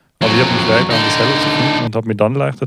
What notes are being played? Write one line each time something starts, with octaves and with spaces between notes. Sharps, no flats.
F2 F#3
D3 D#4